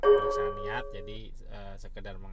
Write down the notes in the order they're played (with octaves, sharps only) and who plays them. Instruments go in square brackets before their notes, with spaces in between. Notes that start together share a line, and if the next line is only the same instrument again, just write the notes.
[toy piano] G#4 C#5